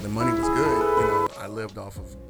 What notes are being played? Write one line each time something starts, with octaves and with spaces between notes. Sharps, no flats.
E4
G#4
A4
B4
B4